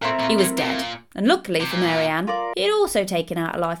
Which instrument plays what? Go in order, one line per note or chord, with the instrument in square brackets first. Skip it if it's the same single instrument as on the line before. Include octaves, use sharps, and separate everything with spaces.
[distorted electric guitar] A#2 [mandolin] A3 C4 E4 A#4
[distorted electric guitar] A#2
A2
A#2
C3
A#2
[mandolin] F4 A#4 D5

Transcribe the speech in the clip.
He was dead, and luckily for Mary Ann, he had also taken out a life